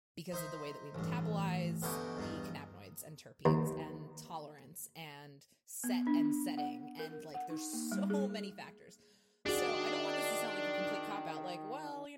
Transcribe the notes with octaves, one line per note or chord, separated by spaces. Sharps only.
D#4 C5 E5
A1 G2
B2 D3 C#4 D#4 E4 G4
E2 G2 D#4
D#2
B3
D4
F#5
A#4
F#5
D#4
A#3
G3
G#4
D#3 D4 F#4 G#4 D5